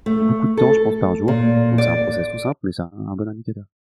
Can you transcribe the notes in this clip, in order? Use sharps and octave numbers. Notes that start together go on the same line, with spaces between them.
A3
A4
A#2
D5